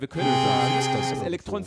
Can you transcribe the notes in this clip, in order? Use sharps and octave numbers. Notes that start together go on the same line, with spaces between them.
C3 G#4 G5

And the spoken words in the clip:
Wir können Nö, sagen, das das Elektron ja.